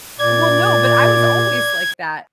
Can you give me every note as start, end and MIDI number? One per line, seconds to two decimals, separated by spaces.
0.19 1.69 46
0.19 1.71 74
0.19 1.73 86
0.19 1.90 92